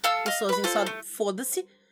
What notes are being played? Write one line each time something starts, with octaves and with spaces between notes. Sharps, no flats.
A4 F5 A5 E6
D#5 F5
B4 B5
F4 A4 C5
A3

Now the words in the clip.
O Sozin só foda-se,